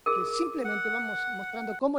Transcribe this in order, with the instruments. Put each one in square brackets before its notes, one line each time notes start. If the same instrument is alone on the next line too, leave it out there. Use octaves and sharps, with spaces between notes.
[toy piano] G#4 A#4
[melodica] F#5